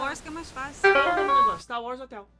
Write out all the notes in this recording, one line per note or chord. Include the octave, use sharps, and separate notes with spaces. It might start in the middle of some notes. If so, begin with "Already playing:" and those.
G4
C#4
F4
G4
C#5